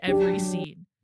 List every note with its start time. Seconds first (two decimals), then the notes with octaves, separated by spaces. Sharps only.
0.07 D4 G4
0.34 F#3